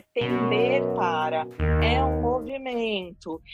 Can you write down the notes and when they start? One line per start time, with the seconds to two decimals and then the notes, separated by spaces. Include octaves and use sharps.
0.21 F#2 B2
1.59 D#2 D#3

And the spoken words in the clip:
tender para é um movimento.